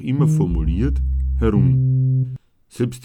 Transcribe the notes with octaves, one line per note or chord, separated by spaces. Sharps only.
D#3
A#1
C2
C3